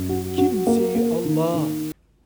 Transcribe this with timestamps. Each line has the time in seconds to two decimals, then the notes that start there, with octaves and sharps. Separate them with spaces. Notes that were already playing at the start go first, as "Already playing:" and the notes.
Already playing: F#2
0.09 F#4
0.38 F#4
0.67 A#3
0.95 A#3
1.25 D#3
1.54 D#3